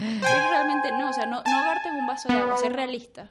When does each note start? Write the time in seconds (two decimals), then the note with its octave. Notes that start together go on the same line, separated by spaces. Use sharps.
0.22 C5 G5 G#5
1.46 G#5 A5
2.29 B3